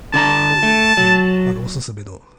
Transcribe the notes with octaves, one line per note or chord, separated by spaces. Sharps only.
D3 D4 A5 A#5
A3
F#3